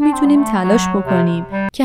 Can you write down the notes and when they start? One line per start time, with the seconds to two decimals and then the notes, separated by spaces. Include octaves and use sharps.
0.01 D4
0.13 C4
0.25 G3
0.36 A3
0.59 F#3
1.06 C3
1.52 G3